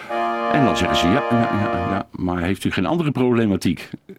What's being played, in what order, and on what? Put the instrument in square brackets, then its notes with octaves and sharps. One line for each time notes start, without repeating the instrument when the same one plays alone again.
[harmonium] A#3 F4 D5 D#5 F5 G#5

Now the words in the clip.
En dan zeggen ze ja, ja, ja, ja, maar heeft u geen andere problematiek?